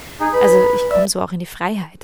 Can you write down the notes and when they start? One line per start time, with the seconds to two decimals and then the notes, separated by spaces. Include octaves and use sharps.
0.20 D#4 G#4
0.33 B4 B5
0.90 D5 E5